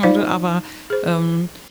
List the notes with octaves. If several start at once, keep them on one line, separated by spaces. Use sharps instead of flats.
D#4 F4 C5 D5 F5
G#4 C5